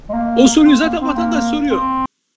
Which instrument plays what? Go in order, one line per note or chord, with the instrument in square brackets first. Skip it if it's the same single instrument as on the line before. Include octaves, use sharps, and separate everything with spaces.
[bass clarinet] G#3
A#3
C4
A#3
C4
A#3
C4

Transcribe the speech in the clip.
O soruyu zaten vatandaş soruyor.